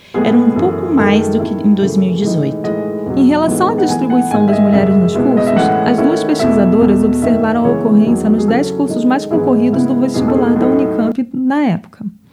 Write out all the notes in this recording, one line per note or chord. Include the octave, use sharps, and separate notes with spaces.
A2 G#3 B3 G#4
F#2 E3 A3
F#2 D#3 G#3 A4
D#3 A3 E4
F#2 C#3 E3 A3
A2 E3 G#3 D#4
A2 E3 G#3 D#4 D#5
E2 B2 F#3
A2 E3 G#3 B3 D#4
F#5
A2 E3 B3 G#5
F#5
G#2 D#3 G#3 G#5
E5
D#5
F#2 C#3 G#3 E5
B2 G#3 B3 E4
D#5
E5
A2 E3 G#3 C#4 F#5
D#3 A3 C#4 E4
E2 B2 A3 E4 E5
E2 B2 A3
F#2 D#3 A3 C#4 E5
C#3 E3 G#3 B3 C#5
E2 D#3 F#3
F#4
G#4
C#3 F#3 C#4 E4 A4
D#3 G#3 D#4
G#2 E3 G#3 B3 E4 G#4
C#3 G#3 B3 E4
E2 B2 G#3 D#4 G#4
A4
G#4
A2 F#3 A3 D#4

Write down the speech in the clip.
era um pouco mais do que em 2018. Em relação à distribuição das mulheres nos cursos, as duas pesquisadoras observaram a ocorrência nos 10 cursos mais concorridos do vestibular da Unicamp na época.